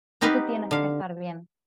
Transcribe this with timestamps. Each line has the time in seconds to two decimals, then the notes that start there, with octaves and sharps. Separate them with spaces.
0.21 B3 C4 D#4 G4 B4 F5
0.71 D3 F5